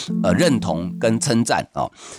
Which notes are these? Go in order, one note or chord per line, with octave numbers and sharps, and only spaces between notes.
F3 A3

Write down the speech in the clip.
呃认同跟称赞啊？